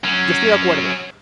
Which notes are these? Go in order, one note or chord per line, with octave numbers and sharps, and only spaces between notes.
F#3 C#4